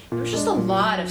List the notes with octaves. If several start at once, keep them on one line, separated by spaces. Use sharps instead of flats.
A#2
G#3 D4
A#2